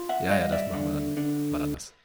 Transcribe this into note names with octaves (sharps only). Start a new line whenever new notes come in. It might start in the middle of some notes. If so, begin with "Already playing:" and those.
Already playing: F4
E5 F#5
G3 D#5 F5
D5 E5
D3
D3